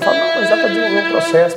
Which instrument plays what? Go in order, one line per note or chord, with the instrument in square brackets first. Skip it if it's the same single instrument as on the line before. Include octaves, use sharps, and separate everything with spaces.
[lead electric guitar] E4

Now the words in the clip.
fala, não, mas dá para desenvolver um processo,